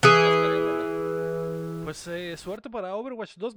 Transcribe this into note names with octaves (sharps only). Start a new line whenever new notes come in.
E3 G#4